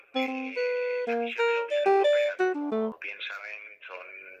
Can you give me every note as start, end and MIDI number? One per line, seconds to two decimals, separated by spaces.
0.15 0.25 60
0.28 0.49 60
0.57 1.03 71
1.07 1.26 58
1.39 1.63 70
1.71 1.81 74
1.86 2.03 67
2.04 2.29 74
2.40 2.51 66
2.55 2.70 62
2.72 2.87 57